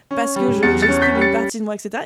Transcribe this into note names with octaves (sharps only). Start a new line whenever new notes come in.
C#4
G3
E2 A6 C#7
A6 C#7
C#4
G6 B6
G3
A6 C#7